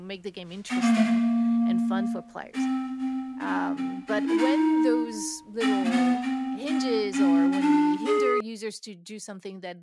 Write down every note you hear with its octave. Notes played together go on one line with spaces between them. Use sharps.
B3
A#3
A3
A#3
C4
C4
D4
C#4
C4
C#4
E4
D#4
C4
A#3
B3
C4
C4
C#4
C#4
D4
G#4